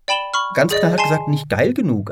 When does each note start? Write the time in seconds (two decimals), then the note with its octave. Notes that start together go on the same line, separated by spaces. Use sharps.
0.08 D5 G5 B5 E7 F#7 G7
0.34 B5 C#6 F6
0.71 G#4 D5 D#5
0.98 G#5 A5 C6 C7 E7